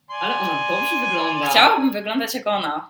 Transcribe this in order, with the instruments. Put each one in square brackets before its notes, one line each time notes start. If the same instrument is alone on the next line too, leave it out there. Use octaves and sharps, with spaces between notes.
[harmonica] D5 G#5 C6